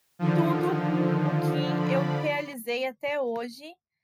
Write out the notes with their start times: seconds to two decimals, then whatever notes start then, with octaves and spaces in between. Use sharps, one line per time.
0.19 D3 D#3 F3 D#4
1.75 D5 B5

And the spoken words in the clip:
tudo o que eu realizei até hoje